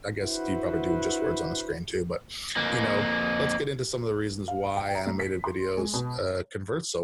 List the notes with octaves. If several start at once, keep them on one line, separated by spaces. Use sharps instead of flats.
D4 E4 F#4 B4 C5 F#5
F2 A#3
F5
G5
A#5
A3
B6
C6
G#3
B2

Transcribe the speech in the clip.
I guess you probably do just words on the screen too. But you know, let's get into some of the reasons why animated videos uh, convert so